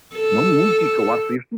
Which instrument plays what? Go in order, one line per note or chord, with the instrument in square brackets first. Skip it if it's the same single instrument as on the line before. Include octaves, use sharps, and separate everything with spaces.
[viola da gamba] A4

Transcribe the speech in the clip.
Uma música, o ar fresco